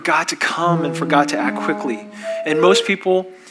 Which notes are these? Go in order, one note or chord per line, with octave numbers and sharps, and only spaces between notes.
E3
D4
G#3
E5
A#4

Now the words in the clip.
God to come and for God to act quickly. And most people,